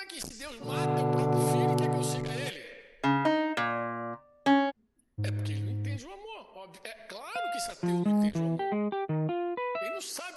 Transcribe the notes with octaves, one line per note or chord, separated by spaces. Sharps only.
B2 D3
C#3
D#4
A#2
C#4
G#2
F5
F3
G#3
E3
G4
G#3
G4
D#3
F4
B4
E5